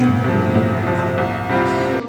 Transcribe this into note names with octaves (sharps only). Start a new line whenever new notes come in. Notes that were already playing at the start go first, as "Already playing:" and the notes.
Already playing: D2 B2
G2
A2
C3 F3
G2
D2 A2
C3 F3
C2
C3 G3 C4 F4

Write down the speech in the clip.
हमारे गुरु ने देखा